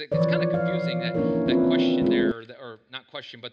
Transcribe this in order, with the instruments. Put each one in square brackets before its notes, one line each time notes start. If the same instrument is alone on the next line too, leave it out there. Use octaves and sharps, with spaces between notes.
[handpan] E3 F3 B4 C#5 D5
F5
A#3 C#4 D4 E4 A#4 C#5
C4 F4 B4 E5
G#3 A3 F4